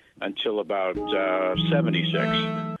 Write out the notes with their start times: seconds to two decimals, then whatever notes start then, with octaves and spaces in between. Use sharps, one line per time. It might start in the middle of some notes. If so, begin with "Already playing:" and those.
0.95 D#4 G#4
1.55 E3 F#3
2.14 A3 E5